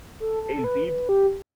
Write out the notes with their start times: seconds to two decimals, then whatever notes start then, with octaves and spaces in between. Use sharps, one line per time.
0.20 A4
0.43 A4
0.64 B4
0.87 B4
1.09 G4